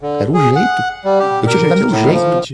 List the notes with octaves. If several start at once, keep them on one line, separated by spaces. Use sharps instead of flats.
D3
G#4
F#5
G3
G4
A#4
A2
F3